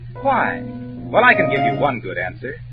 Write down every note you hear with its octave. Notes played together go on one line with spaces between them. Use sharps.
B4
B2
A#3
F2
C#3 D#5
F5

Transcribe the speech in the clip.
Why? Well, I can give you one good answer.